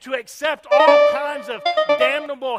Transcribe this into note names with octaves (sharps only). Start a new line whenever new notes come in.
D5
D#5
D5
F5
D#5
D5
D#5